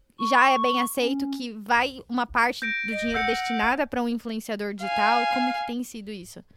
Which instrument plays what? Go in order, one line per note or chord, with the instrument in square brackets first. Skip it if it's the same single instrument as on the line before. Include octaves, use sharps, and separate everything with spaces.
[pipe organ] C#6
C#4
[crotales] G6 A#6 D7
[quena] D#5
[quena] F#5 [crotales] E6 G6 C#7
[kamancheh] F5 G#5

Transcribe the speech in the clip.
já é bem aceito que vai uma parte do dinheiro destinada para um influenciador digital? Como que tem sido isso?